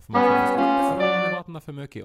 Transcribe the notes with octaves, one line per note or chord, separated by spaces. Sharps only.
G3 B3 C#4
C#4 F4 G4
F#3 D5